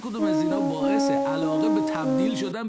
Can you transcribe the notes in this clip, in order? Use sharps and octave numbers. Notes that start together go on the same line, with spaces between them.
D#4
C#4
C#4
D#4
C4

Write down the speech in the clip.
کدوم از اینا باعث علاقه به تبدیل شدن